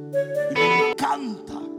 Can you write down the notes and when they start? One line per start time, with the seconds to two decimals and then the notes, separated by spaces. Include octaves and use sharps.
0.13 C#5
0.35 D5
0.56 B3 A4
0.78 A4